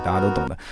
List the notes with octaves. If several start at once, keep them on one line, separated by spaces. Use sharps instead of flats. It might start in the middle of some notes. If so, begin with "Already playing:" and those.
Already playing: B3 D#4 F#4
A#4